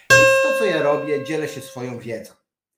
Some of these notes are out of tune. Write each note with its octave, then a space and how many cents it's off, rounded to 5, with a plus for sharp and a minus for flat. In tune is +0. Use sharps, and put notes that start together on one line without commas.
C5 +40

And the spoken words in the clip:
Więc to, co ja robię, dzielę się swoją wiedzą.